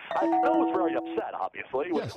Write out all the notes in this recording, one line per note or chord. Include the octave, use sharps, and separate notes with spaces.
E5
E4
F#5
B4
E4